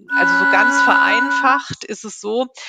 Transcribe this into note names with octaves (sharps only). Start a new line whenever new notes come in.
C#4 B5 F#6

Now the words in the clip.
also so ganz vereinfacht ist es so,